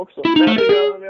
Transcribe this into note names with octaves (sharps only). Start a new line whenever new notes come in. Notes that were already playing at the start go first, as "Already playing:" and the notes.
E4
D#4
A3
A#4
G#4